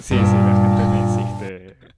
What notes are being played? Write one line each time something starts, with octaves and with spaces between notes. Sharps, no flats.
G2 A#2